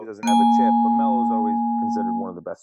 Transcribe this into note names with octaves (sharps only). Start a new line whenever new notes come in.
A#3 G#5